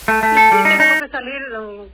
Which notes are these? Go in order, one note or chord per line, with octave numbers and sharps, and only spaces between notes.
A3
A3
A4
G3
D#4
D#4